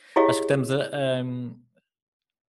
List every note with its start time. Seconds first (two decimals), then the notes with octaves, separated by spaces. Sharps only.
0.16 E4 G4 G#4 C#5 D#5 F5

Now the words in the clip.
Acho que estamos a. Um,